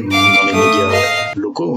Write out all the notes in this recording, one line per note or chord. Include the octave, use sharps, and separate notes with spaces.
F5 D6
A3 D#6
D#5 F5